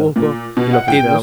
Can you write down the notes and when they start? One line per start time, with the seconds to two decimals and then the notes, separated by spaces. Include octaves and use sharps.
0.16 A#2
0.57 B2
0.73 F#5
0.88 G5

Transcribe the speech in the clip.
busco. Y lo Y no flipeamos.